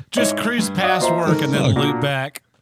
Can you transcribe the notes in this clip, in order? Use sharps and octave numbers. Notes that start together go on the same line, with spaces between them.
G#2 E4 C#5 D#5
G2
F#4 D5 D#5 F5 F#5 D#6
A#3 F4 C5 D#5 E5 A#5
G#2 D#3 A4 A#4
A#2 A#3 D4 F#4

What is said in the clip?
Just cruise past work and then loop back.